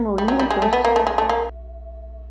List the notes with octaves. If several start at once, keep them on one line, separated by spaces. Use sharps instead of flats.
G3
F#3
G3
G#3
A3
B3
A#3
A3
G#3
A3
A#3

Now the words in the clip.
movimientos.